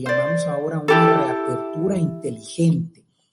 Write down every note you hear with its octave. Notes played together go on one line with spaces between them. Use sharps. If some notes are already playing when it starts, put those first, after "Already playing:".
C5 D5
E4 G4 A4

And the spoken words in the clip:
llamamos ahora una reapertura inteligente.